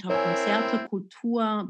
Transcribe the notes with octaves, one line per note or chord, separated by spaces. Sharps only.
C4 E4 A#4 C#5 G#5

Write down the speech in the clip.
Tag Konzerte, Kultur,